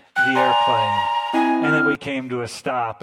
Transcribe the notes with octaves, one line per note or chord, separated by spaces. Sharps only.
G5 F#6
D5 G#5 A#5 C6
C4 E4 D#5 G#5
F6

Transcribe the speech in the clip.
the airplane. And then we came to a stop.